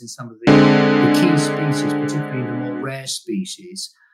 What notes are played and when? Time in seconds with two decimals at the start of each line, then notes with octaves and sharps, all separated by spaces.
0.47 D3 G#3 C4